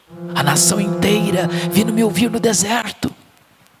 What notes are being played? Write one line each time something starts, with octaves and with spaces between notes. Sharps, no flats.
E3 F3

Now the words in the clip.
A nação inteira vindo me ouvir no deserto.